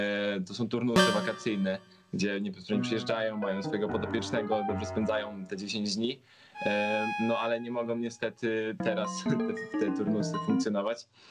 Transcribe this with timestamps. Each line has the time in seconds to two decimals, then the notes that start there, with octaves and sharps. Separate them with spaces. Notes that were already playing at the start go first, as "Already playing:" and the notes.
0.96 F#3 D5 G6
2.73 B2
3.09 E5
3.42 B4
3.64 D#3
3.89 F#1
4.06 G2
4.36 G#4
4.51 G5
4.68 F#2
6.57 G#5
8.80 F#3
9.04 C6
9.26 A#3
9.40 A4
9.57 A#6
9.74 D#4
9.88 C#4
10.07 F3
10.20 E3
10.34 C6
10.49 C4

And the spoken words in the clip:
to są turnusy wakacyjne, gdzie niepełnosprawni przyjeżdżają, mają swojego podopiecznego, dobrze spędzają te 10 dni, e, no ale nie mogą niestety teraz te, te turnusy funkcjonować,